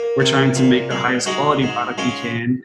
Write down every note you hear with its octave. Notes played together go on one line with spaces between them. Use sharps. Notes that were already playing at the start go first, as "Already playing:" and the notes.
Already playing: A#3
C3
A#2
G#3
G#3 D#4 F#4
G#2
G#3 C#4 F4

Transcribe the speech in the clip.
we're trying to make the highest quality product we can